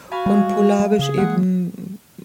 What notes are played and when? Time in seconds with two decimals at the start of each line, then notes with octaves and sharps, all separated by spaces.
0.11 F#4 F5 G#5 B5
0.26 G3 G#3
0.80 G3
0.99 C#3 G#4
1.18 E3 G#3 A#3 F#5